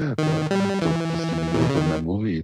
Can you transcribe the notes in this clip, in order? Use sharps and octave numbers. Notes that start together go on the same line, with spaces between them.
D#3
G3
E3
A#2
B2
C#3
D#3